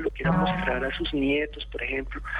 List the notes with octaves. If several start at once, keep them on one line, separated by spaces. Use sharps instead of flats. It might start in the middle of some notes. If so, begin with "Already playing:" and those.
E3
F#3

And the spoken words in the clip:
lo quiera mostrar a sus nietos, por ejemplo,